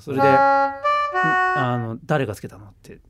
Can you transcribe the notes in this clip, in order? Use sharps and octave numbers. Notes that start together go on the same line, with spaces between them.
C#4
D5
F#4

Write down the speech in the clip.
それで、んあの誰がつけたのって。